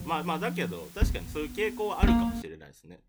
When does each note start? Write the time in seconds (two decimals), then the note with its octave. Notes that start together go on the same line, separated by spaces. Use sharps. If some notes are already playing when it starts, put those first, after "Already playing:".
Already playing: F3
1.01 B3
2.03 B3
2.07 A#3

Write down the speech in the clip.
まあまあ、だけど、確かにそういう傾向はあるかもしれないですね。